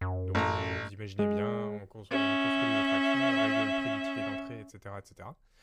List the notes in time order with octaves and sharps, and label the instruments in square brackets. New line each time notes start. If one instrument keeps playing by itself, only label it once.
[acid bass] F#2
[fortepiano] A1 A#5
[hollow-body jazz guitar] G#3
[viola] C#4 E5